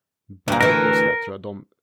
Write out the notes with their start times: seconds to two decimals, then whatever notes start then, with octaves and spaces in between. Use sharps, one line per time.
0.48 D2 A#3
0.61 D2 E3 A#4